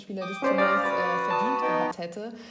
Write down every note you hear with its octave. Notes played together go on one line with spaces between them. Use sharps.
G5 D6 D#6
C#4 G4 C5 D5
D5 F5 A#5 D#6 F6
F#4 B4 A6
A5 D#6
B3 D#4 G5